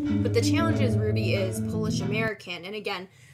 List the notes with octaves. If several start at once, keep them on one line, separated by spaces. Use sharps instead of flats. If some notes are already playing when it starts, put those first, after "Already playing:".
Already playing: C#4 D4
G#2
G#3
D4
A2
G#3
A2
A2
A3
A3
A3
E3
B2
G#3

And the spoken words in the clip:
But the challenge is Ruby is Polish American, and again,